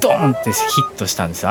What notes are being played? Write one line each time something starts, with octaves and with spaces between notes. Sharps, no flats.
D5
G#4
E5
B4
A4
D#6